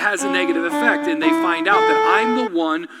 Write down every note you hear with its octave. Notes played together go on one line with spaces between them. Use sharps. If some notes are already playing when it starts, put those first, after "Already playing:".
C#4
D4
E4
A4